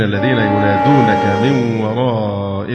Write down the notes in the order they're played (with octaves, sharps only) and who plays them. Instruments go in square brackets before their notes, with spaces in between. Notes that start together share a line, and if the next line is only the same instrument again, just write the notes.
[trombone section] D#2 C#4 [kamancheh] D4
[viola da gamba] G#2 G3 A#4